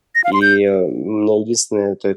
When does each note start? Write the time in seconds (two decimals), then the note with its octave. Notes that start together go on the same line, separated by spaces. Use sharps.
0.15 A#6
0.24 F5
0.33 C6
0.42 G6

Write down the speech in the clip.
И э, мне единственное